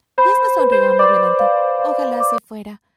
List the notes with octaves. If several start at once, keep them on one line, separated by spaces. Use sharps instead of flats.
C5 B5
B4
C5
D5 D6
F5
F5
D6